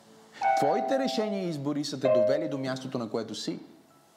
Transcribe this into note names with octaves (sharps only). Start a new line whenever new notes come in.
E5 F#5 G5
C5 D#5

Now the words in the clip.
Твоите решения и избори са те довели до мястото, на което си.